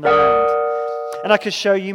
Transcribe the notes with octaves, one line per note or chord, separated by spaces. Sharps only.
A#4 D5 F#5 D#6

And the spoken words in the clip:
the land. And I could show you